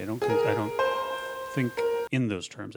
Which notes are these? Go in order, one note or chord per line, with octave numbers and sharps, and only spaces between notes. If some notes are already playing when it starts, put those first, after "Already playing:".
G#4
A#4
C5
A#4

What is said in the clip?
I don't con- I don't think in those terms.